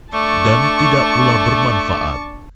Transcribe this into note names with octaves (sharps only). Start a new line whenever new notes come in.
A3 D4 D5 A5 C#6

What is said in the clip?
dan tidak pula bermanfaat